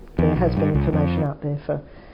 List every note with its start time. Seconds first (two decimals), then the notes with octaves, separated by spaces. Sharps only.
0.19 E2
0.36 B1
0.57 G2
0.75 C#2
0.93 F2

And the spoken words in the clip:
There has been information out there for